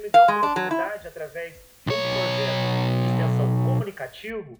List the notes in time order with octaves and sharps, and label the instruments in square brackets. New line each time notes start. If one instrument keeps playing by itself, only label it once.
[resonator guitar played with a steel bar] F5
G#3
D4
F#3
E4
[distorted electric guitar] B1 C#5